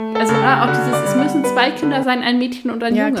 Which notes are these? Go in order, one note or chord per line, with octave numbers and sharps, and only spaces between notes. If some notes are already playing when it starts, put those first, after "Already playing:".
Already playing: A3
A4
C#3
A4
G4
D3 F#4
D5
G3
F#5
B3 B4
D3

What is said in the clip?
also na, auch dieses, es müssen zwei Kinder sein, ein Mädchen und ein Ja, Junge.